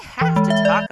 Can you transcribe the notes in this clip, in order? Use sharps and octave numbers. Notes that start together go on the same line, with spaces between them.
E3
G#3
E5
D5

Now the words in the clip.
have to talk